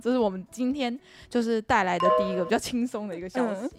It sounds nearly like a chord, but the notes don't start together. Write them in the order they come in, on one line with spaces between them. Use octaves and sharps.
C6 D#5 B4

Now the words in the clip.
这是我们今天就是带来的第一个比较轻松的一个消息。